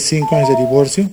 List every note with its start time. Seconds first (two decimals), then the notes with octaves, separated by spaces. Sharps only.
0.22 A5
0.32 E5
0.43 A#5
0.54 E5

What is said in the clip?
cinco años de divorcio,